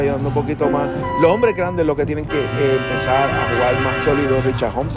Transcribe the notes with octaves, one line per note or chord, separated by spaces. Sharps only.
C4 F4
B5
C4 C#4 E4 G4